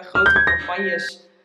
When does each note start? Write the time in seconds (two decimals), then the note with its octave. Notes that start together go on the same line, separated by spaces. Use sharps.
0.15 F6
0.26 G6
0.36 G#6
0.47 A#6